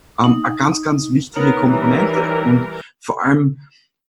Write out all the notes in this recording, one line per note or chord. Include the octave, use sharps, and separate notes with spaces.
D#4
B3 D#4 A#4 C#5 A#5
E3 G3 A#4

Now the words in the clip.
ähm, eine ganz, ganz wichtige Komponente. Und vor allem,